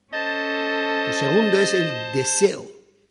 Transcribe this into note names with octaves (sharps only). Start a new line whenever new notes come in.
C#4 A4 C5 D#5 A5 A6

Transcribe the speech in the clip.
Pues segundo es el deseo.